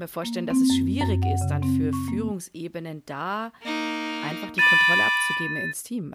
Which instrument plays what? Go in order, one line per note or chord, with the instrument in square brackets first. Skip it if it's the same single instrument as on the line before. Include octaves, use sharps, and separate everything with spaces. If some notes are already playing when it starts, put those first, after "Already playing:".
[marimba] A#3
C4
F#2
F#2
F#5
C#3
C4
C#6
A#3
[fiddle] A#3 D#4
[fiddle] B5 D6 [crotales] A6 D#7